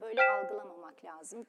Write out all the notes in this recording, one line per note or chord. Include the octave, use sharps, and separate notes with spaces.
C5 G5 F6 B6 E7